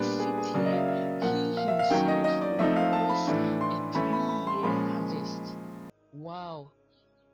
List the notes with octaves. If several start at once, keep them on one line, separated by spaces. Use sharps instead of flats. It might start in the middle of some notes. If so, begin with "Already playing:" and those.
Already playing: A#2 G3 B3 D4 B4
G#4
G#4
C#3 F#3 A#3 D5
D#5
F5
E5
E5
A#2 F3 A#3 F#5
F5
E5
F5
D#3 F#3 A#3 C#4 G5
D#5
D#5
D5
F3 A3 C4 D#4 E5
F5
A5
B5
A2 E3 A3 D4
C6
E3 A3 C#4 B5
B5
B5
C6
A#2 F3 G#3 C#4 B5